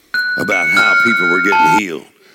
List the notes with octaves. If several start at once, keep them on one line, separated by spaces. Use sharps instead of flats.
F#6
C#7
F6
F6
A5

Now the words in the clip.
about how people were getting healed.